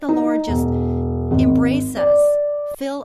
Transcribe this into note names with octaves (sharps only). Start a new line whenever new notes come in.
D#4
E1
G#1
D5